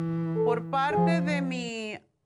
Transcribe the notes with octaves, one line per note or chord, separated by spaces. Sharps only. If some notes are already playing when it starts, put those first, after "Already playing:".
Already playing: E3
A4
F3 G#4